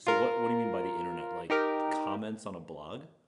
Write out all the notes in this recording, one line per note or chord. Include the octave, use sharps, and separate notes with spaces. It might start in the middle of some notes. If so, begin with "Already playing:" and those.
F4 A#4
D#4 G4 A#4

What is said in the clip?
So Yeah. what what do you mean by the internet? Like comments on a blog?